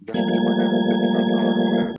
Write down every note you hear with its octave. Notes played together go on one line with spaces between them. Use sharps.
F3 G3 A3 A#3 G#6